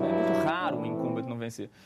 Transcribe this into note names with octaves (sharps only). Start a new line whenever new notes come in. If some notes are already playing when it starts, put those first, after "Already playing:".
Already playing: G2 F#3 E4
A2 E3 D4
C4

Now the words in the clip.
Né? É muito raro o incumbent não vencer.